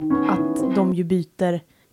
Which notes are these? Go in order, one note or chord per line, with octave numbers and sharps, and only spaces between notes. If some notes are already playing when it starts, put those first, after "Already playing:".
Already playing: D#3
B3 C#4
E3
C4